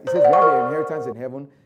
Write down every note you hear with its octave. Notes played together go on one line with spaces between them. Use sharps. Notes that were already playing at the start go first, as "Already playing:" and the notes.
C5
D5
F#5
C#6
A#4